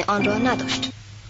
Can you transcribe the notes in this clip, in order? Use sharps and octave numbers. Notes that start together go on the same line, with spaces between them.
D#1 C4 D7